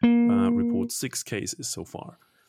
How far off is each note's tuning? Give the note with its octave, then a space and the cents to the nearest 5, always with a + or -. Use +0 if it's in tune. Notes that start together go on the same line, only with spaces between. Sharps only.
A#3 +25